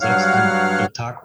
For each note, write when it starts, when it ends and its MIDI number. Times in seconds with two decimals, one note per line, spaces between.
0.01 0.86 43
0.01 0.86 54
0.01 0.86 73
0.01 0.86 77
0.01 0.86 78
0.01 0.86 89